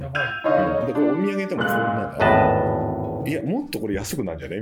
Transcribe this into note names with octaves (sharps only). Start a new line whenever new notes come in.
E6 G6 G#6 D#7 F7
D#4 C#5 D#5 F5
D4
F#1 A#2 G#3 F#6 F#7
G#1 E2 A2 B4 D#5 A5